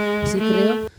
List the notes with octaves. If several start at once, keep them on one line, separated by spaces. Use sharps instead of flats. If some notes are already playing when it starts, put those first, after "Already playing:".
Already playing: G#3
A3